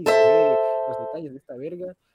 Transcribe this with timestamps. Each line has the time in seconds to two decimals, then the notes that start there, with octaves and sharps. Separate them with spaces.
0.06 A4 C5 E5